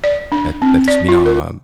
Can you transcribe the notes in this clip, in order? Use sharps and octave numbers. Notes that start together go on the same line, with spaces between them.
D5
D4
C4
D5
F4
A#4